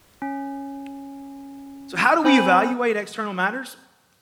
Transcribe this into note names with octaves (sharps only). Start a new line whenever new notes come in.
C#4
C4 C5 G#5 B5